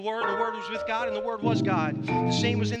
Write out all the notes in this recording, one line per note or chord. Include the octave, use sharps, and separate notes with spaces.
A#4 A#5 C#6 E6 F6 A6
D5
C5
A2 C3 D#3 G3
B2 F3 A4 A5 D7
G#2 G#3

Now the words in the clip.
Word, and the Word was with God, and the Word was God. The same was in